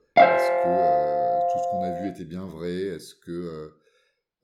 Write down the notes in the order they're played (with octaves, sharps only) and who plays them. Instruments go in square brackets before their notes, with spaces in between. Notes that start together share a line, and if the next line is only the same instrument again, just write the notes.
[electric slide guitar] C5 E5 F5